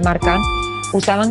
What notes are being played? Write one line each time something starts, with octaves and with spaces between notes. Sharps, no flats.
F4 F#5 A5 D6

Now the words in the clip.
marcan, usaban